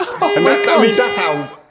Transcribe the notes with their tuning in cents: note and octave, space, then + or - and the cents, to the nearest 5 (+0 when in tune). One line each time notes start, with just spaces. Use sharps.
G#4 -40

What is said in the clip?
Oh and my that, I mean, that's how